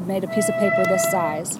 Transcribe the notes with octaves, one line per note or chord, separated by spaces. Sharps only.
E5